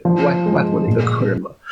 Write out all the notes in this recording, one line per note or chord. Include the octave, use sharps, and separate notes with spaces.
F3
G#3
A#2